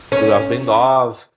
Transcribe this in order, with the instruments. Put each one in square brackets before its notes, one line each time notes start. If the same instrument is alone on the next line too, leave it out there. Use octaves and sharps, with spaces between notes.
[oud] C#4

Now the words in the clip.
do Yav Bendov,